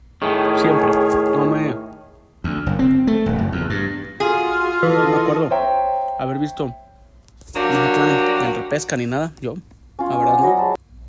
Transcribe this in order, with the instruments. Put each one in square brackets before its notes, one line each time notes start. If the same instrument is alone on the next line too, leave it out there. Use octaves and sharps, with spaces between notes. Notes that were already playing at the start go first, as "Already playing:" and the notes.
[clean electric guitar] A2 D#3 [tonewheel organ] G#4 C#5
[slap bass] D2
F#1
C4
A3
D#1
F#1
E2
G2
[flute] F4 [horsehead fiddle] F#4 [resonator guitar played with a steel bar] G#4
[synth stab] E3 [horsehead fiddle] A4 D#5
[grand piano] C5 C#5 E5 G5 A#5
[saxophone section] F#3 G3 A#3 D4 F#4
[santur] C#4 F4
C5 D5 F#5
F#3 D#5 B5
G#3 A5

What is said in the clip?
Siempre. No me no me acuerdo haber visto a Mazatlán en repesca ni nada, yo, la verdad no.